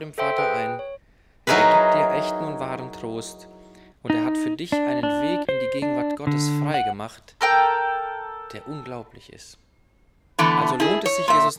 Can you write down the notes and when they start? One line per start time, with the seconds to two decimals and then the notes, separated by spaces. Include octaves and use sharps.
0.18 A4 C5 E5 G5 C6 E6
0.38 G#4 B4 G5
0.79 C#5
1.47 F#3 D#4 E4 G#4 A#4 B4
4.10 D#4
4.72 D4
5.03 D4
5.49 C5
5.82 D4
6.27 D3
6.74 F#5
7.41 A4 A#4 G5
10.39 D3 E3 A3 B3
10.80 E4 G#4
11.06 C#5
11.28 A#2 E5